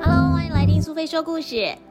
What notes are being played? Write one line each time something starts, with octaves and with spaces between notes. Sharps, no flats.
F2 D#3 A3 C4
G#1 G2 F3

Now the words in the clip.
Hello，欢迎来听苏菲说故事。